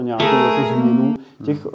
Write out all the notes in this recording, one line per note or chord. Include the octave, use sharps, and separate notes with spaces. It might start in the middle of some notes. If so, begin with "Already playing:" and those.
A3 G#4 A#4
A#3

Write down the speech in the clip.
nějakou jako změnu těch hmm.